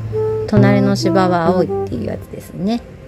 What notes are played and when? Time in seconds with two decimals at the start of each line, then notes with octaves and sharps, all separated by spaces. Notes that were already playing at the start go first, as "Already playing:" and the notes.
Already playing: A2
0.13 A4
0.57 B2 C4
1.01 E4
1.45 G2 F#4
1.68 G4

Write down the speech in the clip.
隣の芝は青いっていうやつですね。